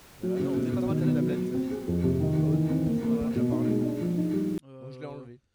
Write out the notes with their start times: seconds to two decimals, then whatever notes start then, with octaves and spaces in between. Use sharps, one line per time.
0.23 F#3
0.40 C#3
0.56 B2
0.72 B2
0.89 D#3
1.05 B3
1.21 F#3
1.38 F#3
1.54 C4
1.70 G#4
1.87 F2
2.04 C3
2.20 D#3
2.37 D#3
2.53 E3
2.69 C4
2.86 A#3
3.03 A#3
3.18 A#3
3.35 B2
3.51 D#4
3.68 G#3
3.84 D4
4.01 F3
4.17 D#4
4.33 G3